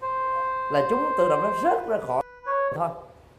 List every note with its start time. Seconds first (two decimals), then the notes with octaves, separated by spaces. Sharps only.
0.02 C5
1.65 B4
2.46 C#5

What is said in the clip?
là chúng tự động nó rớt ra khỏi thôi.